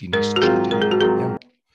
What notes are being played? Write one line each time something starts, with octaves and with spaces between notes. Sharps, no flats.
G#2 A#4
F#4
F#3 C4 F4 G#4 A#4
G#2 A#4
G#4
F#4
F#3 C4 F4 G#4 A#4